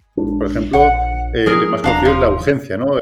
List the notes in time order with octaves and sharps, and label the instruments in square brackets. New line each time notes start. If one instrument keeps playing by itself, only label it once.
[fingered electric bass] A#1 G#3 D4
[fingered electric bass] A#1 [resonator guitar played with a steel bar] F#5
[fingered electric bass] F3 [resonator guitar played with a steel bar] G#4 A#4
[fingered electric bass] D#1 [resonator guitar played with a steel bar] D4 F5 A#5
[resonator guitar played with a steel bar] F3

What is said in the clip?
Por ejemplo, eh, el más conocido es la urgencia, ¿no?